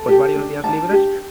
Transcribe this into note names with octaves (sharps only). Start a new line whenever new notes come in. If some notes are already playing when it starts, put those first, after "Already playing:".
Already playing: A4
G4
D4
D4 A5
G4